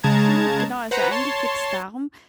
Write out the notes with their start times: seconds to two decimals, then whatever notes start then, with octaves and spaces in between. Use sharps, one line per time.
0.03 C#3 G#3 A5 A#5 G#6
0.91 B4 C5 F#5 A#5 B5
1.11 C#5 A5 C6